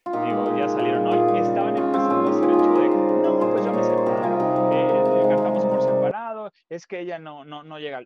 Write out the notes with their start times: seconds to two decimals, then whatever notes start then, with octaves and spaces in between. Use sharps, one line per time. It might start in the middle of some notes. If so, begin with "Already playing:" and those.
0.06 F4
0.13 A#2 D#4 G4
0.30 G#3
0.46 A#2
0.63 G#3
0.79 A#2
0.95 G3
1.11 A#2 F4 G#4
1.28 G3
1.45 C#3
1.61 G#3
1.77 C#3 C#4 F4
1.93 G#3 C4 D#4
2.10 A#2 C#4 F4
2.26 G#3 D#4 G4
2.42 A#2 F4 G#4
2.54 G#4
2.59 G#3 G4 A#4
2.75 C#3 G#4 C5
2.91 G3
3.09 C#3
3.24 G3
3.41 A#2 G#4 C5
3.58 G3
3.67 D#5
3.73 A#2 A#4 C#5
3.88 G3 C#5
3.98 C5
4.06 C3 G4 A#4
4.17 A#4
4.23 G3 F4 G#4
4.40 C3 D#4 G4
4.56 G3
4.72 C3
4.89 D#3 G#3
5.05 C3
5.22 D#3 G#3
5.38 C3
5.55 G3
5.71 C3
5.88 G3